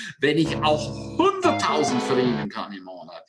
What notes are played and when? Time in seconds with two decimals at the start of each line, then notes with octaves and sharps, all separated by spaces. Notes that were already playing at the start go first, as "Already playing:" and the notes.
0.45 C#2 A2
1.44 G#2 F5 G#5 A#5
1.69 A3 G4
1.88 G#3 C4 F#4 A4 B4
2.24 D3 A3